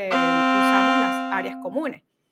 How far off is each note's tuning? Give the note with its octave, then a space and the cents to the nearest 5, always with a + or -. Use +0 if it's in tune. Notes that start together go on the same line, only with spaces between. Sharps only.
C4 +0 F5 +0